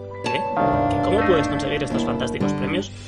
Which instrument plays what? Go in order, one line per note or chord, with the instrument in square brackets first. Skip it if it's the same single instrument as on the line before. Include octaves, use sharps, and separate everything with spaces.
[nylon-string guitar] C#5 A5
[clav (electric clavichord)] C2 D#3 [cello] D4 [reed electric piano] F5
[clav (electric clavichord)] A3 D#4
[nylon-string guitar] D#2 E4
[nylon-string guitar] D3 [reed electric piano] G3 D4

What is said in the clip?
¿Qué? ¿Que cómo puedes conseguir estos fantásticos premios?